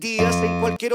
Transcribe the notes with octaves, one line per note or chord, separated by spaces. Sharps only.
F2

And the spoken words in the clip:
días en cualquier